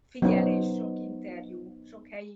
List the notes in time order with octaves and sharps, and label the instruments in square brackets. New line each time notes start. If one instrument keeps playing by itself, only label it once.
[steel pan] F#3 C#4 [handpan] B3 D#4 C5